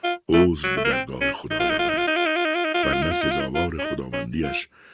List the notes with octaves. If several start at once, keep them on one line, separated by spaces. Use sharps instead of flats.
F4
A3
F#3
A3
A#3
C4
C#4
D#4
F4
D#4
F4
D#4
F4
D#4
F4
D#4
F4
D#4
F4
D#4
F4
D#4
F4
D#4
F4
D#4
F4
D#4
F4
C#4
D#4
C#4
F4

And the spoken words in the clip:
عذر به درگاه خدای آورد ورنه سزاوار خداوندیش